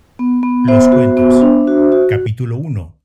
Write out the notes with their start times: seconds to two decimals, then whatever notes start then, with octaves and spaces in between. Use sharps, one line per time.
0.19 B3
0.43 B3
0.68 B3 C5 E5
0.92 F#4
1.17 B3
1.42 D4
1.67 F#4
1.92 F#4